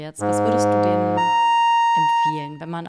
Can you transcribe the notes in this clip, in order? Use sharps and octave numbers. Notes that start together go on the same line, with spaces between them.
G#2
A#5